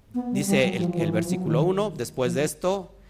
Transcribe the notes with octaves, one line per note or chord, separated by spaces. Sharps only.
B3
G3
G3
F#3
F3
E3
F3
F#3
D#3
F3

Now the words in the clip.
dice el, el versículo 1, después de esto,